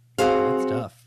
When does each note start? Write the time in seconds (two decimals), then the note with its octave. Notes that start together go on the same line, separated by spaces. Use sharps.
0.18 C4 F#4 G#4 C5 F5